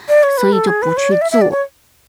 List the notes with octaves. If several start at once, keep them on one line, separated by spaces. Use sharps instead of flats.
D5
C#5
B4
A4
G#4
B4
C#5
D5
E5
E5
D5
C#5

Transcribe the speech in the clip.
所以就不去做，